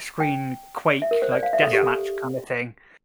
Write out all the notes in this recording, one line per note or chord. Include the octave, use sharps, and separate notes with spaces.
G5
E5
A#4
C5
D5
F5
E5
A4
G4
A4